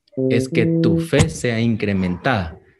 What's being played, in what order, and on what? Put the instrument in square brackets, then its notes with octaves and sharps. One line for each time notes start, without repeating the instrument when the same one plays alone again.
[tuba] C3
E3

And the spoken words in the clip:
es que tu fe sea incrementada,